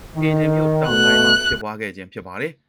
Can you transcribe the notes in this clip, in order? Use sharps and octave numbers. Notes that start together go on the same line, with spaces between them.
D#3
B2 A3 F#6